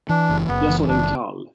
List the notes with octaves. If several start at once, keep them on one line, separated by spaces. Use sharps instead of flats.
E3 D4
F#1
F#1 B3
E3
F#1 D4